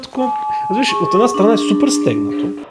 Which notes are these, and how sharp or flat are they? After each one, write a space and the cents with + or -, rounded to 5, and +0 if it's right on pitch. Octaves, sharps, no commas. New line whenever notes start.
G#5 +45 D6 -20
G#4 -30 C#6 -20
D4 +0 G#4 -30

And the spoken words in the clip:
такова... Виж, от една страна е супер стегнато.